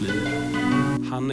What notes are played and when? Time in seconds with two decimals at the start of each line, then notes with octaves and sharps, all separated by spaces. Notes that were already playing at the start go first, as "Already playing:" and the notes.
0.08 B4
0.26 F5
0.54 B3
0.71 C#3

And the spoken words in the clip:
liv. Han